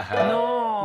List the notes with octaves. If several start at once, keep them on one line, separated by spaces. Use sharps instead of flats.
B4 D5 E5